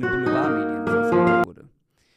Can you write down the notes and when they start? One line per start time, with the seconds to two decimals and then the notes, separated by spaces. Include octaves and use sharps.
0.03 F#4
0.26 D#4
0.44 A#3
0.87 A#3
1.12 F3
1.27 F5